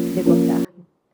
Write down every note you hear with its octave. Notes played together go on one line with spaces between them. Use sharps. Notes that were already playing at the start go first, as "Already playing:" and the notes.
Already playing: F3 A#3 C#4
F3 A#3 C#4